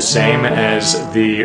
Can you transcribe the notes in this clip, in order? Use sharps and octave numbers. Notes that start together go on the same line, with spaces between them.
D3
E3